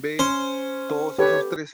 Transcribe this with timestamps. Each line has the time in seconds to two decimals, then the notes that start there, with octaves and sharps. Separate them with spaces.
0.19 C#4 C5
1.19 G4 A4 B4 C#5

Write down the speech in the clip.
B todos esos tres